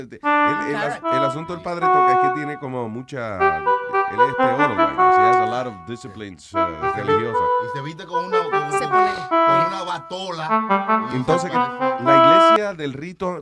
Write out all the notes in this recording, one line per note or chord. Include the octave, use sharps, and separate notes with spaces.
D4
E4
F#4
G4
B4
G4
B4
C4
D4
E4
F#4
E4
G4
A4
B4
B4
A4
G4
G4
F#4
E4
A3
G3
A3
C4
B3
C4
E4